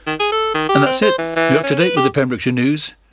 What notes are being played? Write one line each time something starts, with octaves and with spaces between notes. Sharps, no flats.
D#3
G#4
A4
D#3
G4
C4
C5
E3
E3
C#4
B4
G4